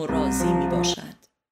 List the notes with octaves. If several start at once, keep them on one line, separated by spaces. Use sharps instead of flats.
C2
F3
F3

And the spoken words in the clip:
و راضی می باشد